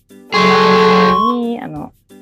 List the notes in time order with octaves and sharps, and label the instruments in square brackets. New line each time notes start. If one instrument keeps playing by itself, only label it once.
[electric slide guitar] F#3 G#4 [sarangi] A4 [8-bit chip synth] C6 C#6